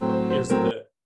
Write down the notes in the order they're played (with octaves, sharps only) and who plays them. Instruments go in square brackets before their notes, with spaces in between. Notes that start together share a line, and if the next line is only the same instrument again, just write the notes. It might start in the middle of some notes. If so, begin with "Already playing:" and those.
Already playing: [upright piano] A2 F#3 C4
C5
C5
A2 F#3 C4 A#4